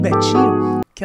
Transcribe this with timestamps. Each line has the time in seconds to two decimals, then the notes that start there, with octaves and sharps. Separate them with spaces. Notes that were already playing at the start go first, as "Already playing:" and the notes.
Already playing: G#2 F3 G#3 B3 D#4
0.11 G4 A4
0.34 F#4 G#4